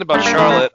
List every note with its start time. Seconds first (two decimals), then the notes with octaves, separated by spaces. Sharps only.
0.13 G2 A3
0.26 A#3
0.38 E3 A3 B3
0.50 A#3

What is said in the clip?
about Charlotte,